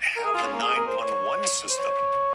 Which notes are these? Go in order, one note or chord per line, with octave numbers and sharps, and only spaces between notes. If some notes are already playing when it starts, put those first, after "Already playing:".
A#4
G#4
F4
C#4
A#3
G#4
A#4
C5
C#5
C5
C#5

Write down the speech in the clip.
have the 911 system.